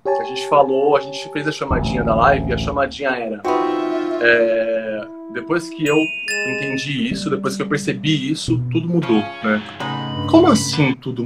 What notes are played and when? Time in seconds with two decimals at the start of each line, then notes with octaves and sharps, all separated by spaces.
0.06 G4 C#5 G#5 A5
1.71 D1 A1 D2
3.45 B3 C4 D#4 F4 F#4 E5
4.79 E4
5.86 D#7 F7
6.28 G#3 A6 E7
7.11 G3
8.48 B2
9.03 C#3 F3 C#4
9.42 G#2 F#3
9.80 A2 C#3 G#3 B3 D#4 B5
10.11 G2
10.73 D3 B3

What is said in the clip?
A gente falou, a gente fez a chamadinha da live e a chamadinha era é, depois que eu entendi isso, depois que eu percebi isso, tudo mudou, né? Como assim tudo